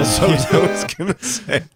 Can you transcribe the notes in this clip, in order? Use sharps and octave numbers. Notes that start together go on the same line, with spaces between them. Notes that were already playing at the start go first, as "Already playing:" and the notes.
Already playing: F3 G#3 C4 D#4
G#3 B3 D4 G4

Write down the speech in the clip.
episodes I was gonna say.